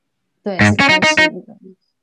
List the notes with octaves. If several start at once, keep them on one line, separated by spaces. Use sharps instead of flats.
G#2
C#4
D#4
D#4
D#4